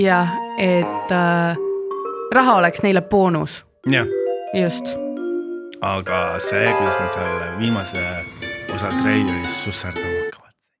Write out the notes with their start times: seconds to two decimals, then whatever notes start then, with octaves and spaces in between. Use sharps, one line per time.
0.04 A#3 A#5
0.82 G#2 A#4
1.56 G4
1.91 C#6
2.05 A#4
2.39 G#4
2.53 D5
3.84 F4
3.98 G4
4.11 B4
4.26 F5
4.47 D#5
4.66 B3
4.81 C#5
4.95 D4
5.17 F4
6.07 B4 C#5 F6
6.44 G4 D#5
6.66 G#4 C#5 F5 G#5 A5 B5
6.86 A4 C5 E5 D6 F6
7.24 B4 C6 G#6 D7
7.64 F5
7.95 C#6
8.42 D5
8.69 G#4
8.90 C4
9.12 B5
9.28 C#5
9.44 F#5
9.96 A4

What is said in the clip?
jah, et äh, raha oleks neile boonus, jah, just. aga see, kuidas nad seal viimase osa treileris susserdama hakkavad,